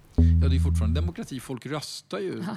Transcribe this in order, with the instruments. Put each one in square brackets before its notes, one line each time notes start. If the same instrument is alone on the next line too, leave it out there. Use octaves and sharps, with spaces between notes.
[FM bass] E2